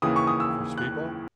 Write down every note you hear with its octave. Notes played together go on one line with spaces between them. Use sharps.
D#2 C#3 E3 D#6
C#6
D#6
E6
F#6